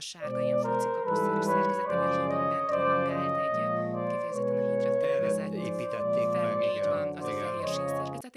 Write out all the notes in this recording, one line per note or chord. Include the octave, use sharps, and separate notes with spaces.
B2 G#3 C5 D5
A#4 C5
G#2 E3 G3 A4 B4
B4 C#5
F#2 C#3 F3 G#3 C5 D5
C#5 D#5
F#2 C#3 F3 C5 D5
C#5 D#5
A#2 F3 G#3
C5 D5
B2 G#3 B4 C#5
G#2 F3 G#3
C5 D5
A#2 F3 G#3 C5 D5
F#2 D3 F#3
C5 D5
F2 C#3 F3 G#3 C#5 D#5